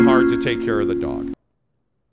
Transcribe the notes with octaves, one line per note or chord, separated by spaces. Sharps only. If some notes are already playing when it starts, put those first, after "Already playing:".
Already playing: A#3 C#4 F4